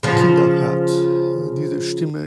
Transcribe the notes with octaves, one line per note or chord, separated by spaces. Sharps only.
C#3 F3